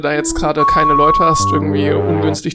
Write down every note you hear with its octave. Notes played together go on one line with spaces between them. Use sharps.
E4
C#6
G2
G#4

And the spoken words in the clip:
da jetzt gerade keine Leute hast, irgendwie ungünstig